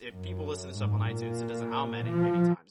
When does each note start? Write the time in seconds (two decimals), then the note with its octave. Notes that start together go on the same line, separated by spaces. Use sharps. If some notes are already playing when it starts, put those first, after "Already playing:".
0.12 F#2
0.76 G#2
1.08 A#2
2.05 F3